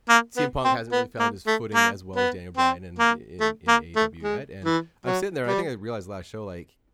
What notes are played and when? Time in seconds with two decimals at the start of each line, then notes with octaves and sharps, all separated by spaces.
0.09 A#3
0.37 B3
0.64 C4
0.92 B3
1.19 A#3
1.47 A3
1.75 A#3
2.16 B3
2.57 C4
2.99 A#3
3.40 A3
3.68 A#3
3.96 A3
4.23 G#3
4.65 E3
5.06 F#3
5.47 G3